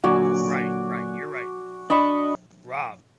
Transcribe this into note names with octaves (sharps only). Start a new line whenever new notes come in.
A#2 D3 F#3 F#4 D5 G#5
D4 D#5 B5 C#6